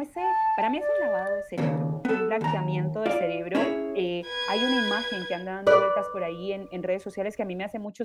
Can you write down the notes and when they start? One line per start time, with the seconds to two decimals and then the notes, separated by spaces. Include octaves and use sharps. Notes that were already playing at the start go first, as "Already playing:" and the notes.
0.16 A5
0.78 D5
1.58 D#2 A#2 C#3
2.05 B3 A4
2.41 D#2 A#5
3.06 F4 D5
3.55 C#4 E4 G#4 C#5
4.26 B4 G#6
5.67 B4 D5